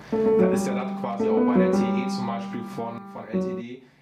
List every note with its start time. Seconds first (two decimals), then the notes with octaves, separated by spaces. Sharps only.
0.12 A3
0.26 A3
0.39 F#3
0.53 G3
1.20 A3
1.37 B3
1.55 F#3
1.73 G3
3.33 F#3